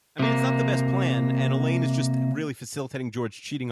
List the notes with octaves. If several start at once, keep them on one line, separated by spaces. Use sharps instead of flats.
C3 A#3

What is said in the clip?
I mean, it's not the best plan, and Elaine is just really facilitating George cheating